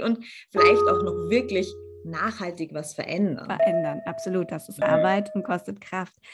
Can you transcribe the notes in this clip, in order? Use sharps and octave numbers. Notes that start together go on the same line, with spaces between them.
F2 G#4 D#6
E5
D#5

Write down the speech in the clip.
und vielleicht auch noch wirklich nachhaltig was verändern. Verändern, absolut. Das ist mhm. Arbeit und kostet Kraft.